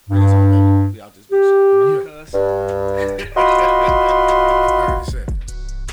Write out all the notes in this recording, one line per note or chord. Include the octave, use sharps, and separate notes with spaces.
G2
G4
G2
F4 F#4 D#5 B5 C6